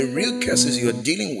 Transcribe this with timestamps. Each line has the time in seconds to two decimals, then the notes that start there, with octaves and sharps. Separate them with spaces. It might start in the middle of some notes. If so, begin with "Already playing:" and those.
Already playing: B3
0.17 B3
0.52 B2
0.88 B2